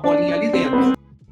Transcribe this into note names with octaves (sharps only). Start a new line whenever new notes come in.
D4
D4
C4
B3
C4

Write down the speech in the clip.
bolinha ali dentro.